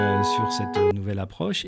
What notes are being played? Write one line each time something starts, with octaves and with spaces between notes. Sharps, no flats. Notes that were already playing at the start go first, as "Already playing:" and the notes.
Already playing: B3 G#4 B4
G#4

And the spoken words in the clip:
sur cette nouvelle approche.